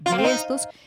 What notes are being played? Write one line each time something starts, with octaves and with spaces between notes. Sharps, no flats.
F4
A#3
C4
D#4